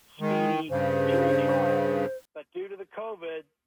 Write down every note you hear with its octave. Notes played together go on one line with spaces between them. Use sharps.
D#3 G#3
G2 C#3 C5